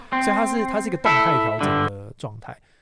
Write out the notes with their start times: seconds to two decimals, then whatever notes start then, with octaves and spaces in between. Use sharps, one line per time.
0.13 C4
1.05 E4 A4 E5
1.61 G2 D3